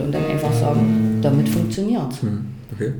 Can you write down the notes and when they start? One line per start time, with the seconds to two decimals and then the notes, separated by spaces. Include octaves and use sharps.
0.15 D#3
0.44 A#2
0.74 A2
1.33 A2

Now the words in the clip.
und dann einfach sagen, damit funktioniert hm, okay.